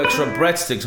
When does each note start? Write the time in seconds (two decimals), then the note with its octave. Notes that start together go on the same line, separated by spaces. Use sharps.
0.05 B4
0.13 C4
0.22 E4